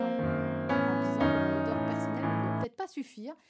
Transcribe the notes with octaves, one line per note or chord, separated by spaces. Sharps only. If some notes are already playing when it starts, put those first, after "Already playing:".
Already playing: A#3 C4
F#2 D#3
A2 E3 B3 C#4
F#2 D#3 C#4 D#4
A2 E3
A2 E3